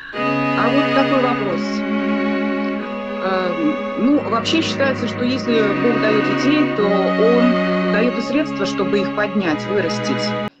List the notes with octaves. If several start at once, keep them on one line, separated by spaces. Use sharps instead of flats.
C#3 B3 G#4 D#5
G#3 C#4 F#4
G#3 B3 G#4 C#5
G#2 D#3 F#3 B3
C#3 B3 D#4 F#4
F#3 C#4 F#4 D#5
C#3 G#3 C#4 G#4 C#5
B2 G#3 D#4 G#4 B4